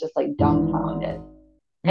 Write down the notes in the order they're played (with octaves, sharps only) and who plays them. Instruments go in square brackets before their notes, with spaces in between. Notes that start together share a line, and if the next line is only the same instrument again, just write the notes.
[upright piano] G#1 G#2 E3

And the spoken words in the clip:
just like dumbfounded. Mhm.